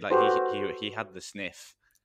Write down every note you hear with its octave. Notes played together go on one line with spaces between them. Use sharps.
F#4 G4 A4 B4 C5